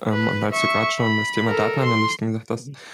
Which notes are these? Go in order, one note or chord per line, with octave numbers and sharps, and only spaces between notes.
B4
E5 C#6
B5
A4 A#4
C6